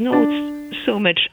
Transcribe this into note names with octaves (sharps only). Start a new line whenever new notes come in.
D4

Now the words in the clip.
no so much